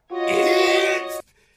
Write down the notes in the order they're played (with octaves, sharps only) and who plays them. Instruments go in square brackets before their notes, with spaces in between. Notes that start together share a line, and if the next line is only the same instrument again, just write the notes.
[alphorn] F4 [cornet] F#4 [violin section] C#5 D#5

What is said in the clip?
ええー、っつって。